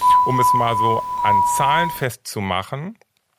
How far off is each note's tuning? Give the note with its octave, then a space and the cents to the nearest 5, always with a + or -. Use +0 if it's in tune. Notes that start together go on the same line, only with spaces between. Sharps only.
B5 +10
B5 -30